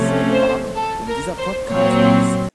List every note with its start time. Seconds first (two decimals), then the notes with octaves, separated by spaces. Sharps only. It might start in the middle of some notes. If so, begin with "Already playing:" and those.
Already playing: C3 F3 A3 C#4
0.32 C5
0.76 A4
1.08 A#4
1.38 C5
1.68 A#2 F#3 C4 C#5